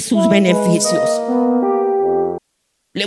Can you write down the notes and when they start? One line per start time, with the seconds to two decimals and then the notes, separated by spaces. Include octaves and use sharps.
0.13 E4
0.47 G#3 B4
0.84 A#3 D#5
1.28 B3
1.62 G4
2.02 F2